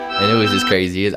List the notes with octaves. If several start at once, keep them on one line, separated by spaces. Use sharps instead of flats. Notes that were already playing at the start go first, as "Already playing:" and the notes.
Already playing: B3 E4 G4
E6 G6
B3 E6 G6